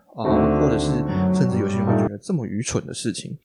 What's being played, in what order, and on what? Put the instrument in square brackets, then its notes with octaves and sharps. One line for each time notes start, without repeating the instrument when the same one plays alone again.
[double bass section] D2 D3 [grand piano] D#3 A3 C4 F#4
[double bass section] F#2 F#3
G2 G3
[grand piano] A#2 A3 D#4 A4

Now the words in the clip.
啊，或者是甚至有些人会觉得这么愚蠢的事情。